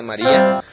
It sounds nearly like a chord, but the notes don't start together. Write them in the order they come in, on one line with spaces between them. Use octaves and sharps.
F4 C4 C3 G3